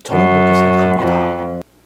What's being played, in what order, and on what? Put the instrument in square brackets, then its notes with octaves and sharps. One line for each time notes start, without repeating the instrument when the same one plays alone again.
[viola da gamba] F#2
F2